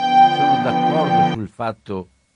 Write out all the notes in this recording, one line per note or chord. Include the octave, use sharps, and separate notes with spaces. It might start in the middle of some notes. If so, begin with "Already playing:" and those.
Already playing: D3 F3 B3 G5
G5